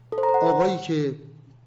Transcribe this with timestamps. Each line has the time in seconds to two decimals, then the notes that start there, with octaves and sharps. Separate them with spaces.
0.12 A4
0.18 C5
0.23 A#5
0.29 C5
0.34 F#5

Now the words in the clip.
آقایی که